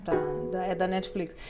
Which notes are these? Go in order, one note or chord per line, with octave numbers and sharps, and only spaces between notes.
F#4 G#4 B4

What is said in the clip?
Tá, da- é da Netflix.